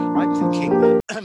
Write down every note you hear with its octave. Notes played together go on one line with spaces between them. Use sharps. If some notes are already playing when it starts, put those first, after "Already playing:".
Already playing: F3 A#3 D4
D4
F3
A#3 G4
A#4